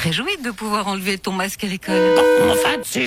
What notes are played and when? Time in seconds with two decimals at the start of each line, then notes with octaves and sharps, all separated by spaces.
1.86 D#4 B4